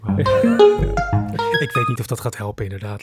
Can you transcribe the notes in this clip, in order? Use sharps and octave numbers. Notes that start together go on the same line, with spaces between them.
G2
C5
A#3
G#4
G1
F5
G#2
A#4
G#6
D#6